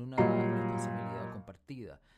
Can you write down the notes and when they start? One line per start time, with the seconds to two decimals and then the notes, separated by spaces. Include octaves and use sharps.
0.18 A#2 F#3 G3 D#5 A#5 C7